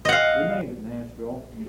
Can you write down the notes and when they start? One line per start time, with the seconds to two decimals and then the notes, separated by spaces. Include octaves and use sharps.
0.05 D#5
0.09 F#5
0.12 F5